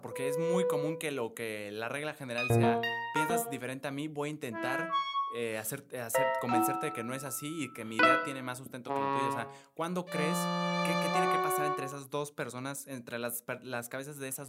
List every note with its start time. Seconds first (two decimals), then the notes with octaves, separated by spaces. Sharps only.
0.13 B4
2.38 D#6
2.50 A#2
2.63 A#3
2.83 A#5
3.16 A#4
3.30 A#3
4.53 E4
4.91 C#6
6.15 C5 E5 A#5
6.49 E4 F#5 A#5 E6
7.99 D#4 B4 E5
8.88 C#3
10.10 F3 D5
11.14 F#4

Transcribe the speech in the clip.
Porque es muy común que lo que la regla general sea, piensas diferente a mí, voy a intentar eh, hacer, convencerte de que no es así y que mi idea tiene más sustento que la tuya. O sea, ¿cuándo crees? ¿Qué, qué tiene que pasar entre esas dos personas, entre las, las cabezas de esas